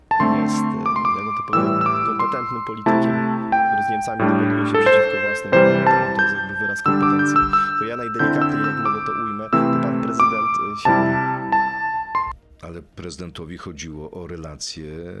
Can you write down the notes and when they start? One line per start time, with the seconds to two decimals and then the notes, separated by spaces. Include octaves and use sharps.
0.11 A5
0.20 D3 A3 C4 C6
0.86 D6
0.96 C6
1.05 D6
1.53 A2 E3 G3 E6
1.81 E6
1.86 D6
2.19 C6
2.86 C3 A3 E4 A5
3.52 G5
4.19 A2 G3 D4
4.74 A4
4.86 C5
5.52 C3 E3 G3 C5
5.87 A5
6.19 G6
6.86 D3 G3 D4 E6
7.03 D6
7.19 G6
7.36 E6
7.53 E6
8.19 D3 C4 E4 G6
8.42 E6
8.64 E6
8.85 D6
9.53 C3 E3 A3 C4 E4 E6
10.20 D6
10.85 C3 G3 E4 A5
11.52 A5
12.15 C6